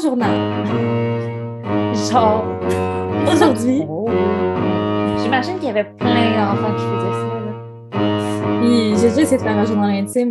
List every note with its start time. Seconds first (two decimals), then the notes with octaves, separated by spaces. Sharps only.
0.20 G#2
0.68 A#2
1.65 G#2
2.14 F#2
2.61 F#2
3.09 G#2
4.06 F#2
4.55 G#2
5.99 G#2
6.48 A#2
7.93 G#2
8.41 G#2
8.89 F#2
9.38 G#2